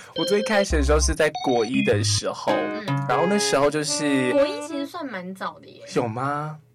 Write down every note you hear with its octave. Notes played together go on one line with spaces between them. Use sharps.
C5
C2
F#5
G#3
G#2
G#3 D#4 F#4
C#3
G#4
D4
E4